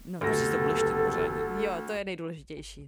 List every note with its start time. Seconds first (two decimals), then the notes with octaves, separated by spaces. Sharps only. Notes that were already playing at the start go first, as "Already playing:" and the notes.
0.21 F#1 D2 B3 G4 A4 A#6